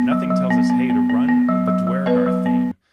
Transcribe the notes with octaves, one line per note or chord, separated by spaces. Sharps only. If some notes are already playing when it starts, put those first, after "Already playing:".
Already playing: B3
F#3
F#3
B3
B3
B3
B3
B3
F#3
F#3
F#3
B3 B4 D#5
F#3
B3